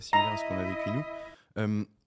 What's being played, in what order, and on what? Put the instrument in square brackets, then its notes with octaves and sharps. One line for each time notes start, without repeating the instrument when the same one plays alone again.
[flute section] E4 D#5 [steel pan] A#5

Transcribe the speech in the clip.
similaire à ce qu'on a vécu nous. Euh,